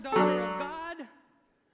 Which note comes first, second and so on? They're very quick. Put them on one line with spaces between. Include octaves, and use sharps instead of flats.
A4 F#3 D4